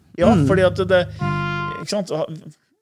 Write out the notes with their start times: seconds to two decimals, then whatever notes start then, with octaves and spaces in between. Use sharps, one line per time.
0.21 D#2 G#2
1.21 G1 D3 G3 F4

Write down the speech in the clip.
Ja, Mm. fordi at det ikke sant?